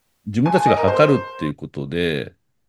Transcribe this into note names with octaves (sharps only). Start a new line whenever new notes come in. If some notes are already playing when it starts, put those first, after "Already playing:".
G#5
G#5
D#5
A#4
C5